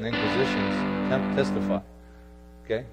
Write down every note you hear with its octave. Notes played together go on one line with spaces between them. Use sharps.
G2 B3 D4